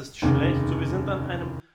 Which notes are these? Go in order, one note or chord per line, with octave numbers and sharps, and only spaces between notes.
F1 D#2 C#3